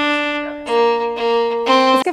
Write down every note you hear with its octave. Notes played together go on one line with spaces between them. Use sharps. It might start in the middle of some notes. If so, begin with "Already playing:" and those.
Already playing: D4
A#3
A#3
C4